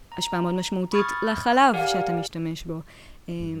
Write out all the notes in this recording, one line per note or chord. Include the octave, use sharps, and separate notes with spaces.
A#5
B5 C#6 D#6 F6 G#6 A6
G4 A#4 D5 F5 F#5 G#5